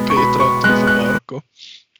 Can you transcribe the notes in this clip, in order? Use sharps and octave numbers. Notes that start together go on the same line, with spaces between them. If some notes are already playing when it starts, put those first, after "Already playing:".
Already playing: B2 G#3 B3
C#6
B2 B5
C#6
G#3 F#6
B3
F#6